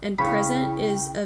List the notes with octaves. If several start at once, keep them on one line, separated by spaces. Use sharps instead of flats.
C#3 E4 C#5 G5 B5